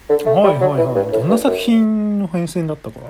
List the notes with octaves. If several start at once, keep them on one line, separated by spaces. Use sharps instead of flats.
D3
A3
G3
F#3
E3
G2
A2
G2
F#2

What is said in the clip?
はいはいはい。どんな作品の変遷だったか。